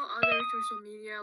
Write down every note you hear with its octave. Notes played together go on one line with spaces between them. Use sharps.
E5
D#5
D#6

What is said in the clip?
other social media